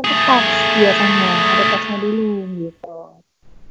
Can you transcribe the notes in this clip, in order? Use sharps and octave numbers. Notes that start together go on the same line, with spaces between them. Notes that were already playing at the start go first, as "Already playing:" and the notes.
A3 G#4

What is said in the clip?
untuk tes biasanya. Ada tesnya dulu gitu.